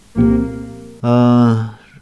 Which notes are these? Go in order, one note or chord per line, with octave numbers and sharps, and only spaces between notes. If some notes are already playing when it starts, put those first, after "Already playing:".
C2 A#2 F3 A#3 C4 G4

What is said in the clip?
嗯，